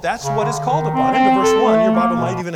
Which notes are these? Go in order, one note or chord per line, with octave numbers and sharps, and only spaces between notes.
C#3
D3
D#3
C4
C4
A4
A3
A#3
B2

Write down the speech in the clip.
that's what is called upon. Into verse 1, your Bible might even